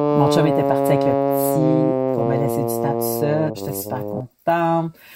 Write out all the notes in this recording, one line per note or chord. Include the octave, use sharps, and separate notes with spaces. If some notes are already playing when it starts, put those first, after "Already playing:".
Already playing: D3
C#3
C3
A#2
A2
G2
G#2